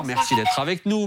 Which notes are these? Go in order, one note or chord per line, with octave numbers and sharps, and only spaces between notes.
A#5
A#5
F#5